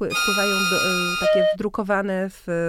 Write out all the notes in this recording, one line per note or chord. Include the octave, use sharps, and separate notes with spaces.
D#6 F6
D#5